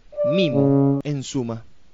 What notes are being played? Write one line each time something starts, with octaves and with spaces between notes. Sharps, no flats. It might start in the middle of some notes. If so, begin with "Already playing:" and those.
D5
C#3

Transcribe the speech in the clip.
mimo, en suma.